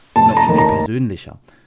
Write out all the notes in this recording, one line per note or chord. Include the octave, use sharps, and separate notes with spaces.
F1 A5
A#5
D#2 D#3 A3
A#5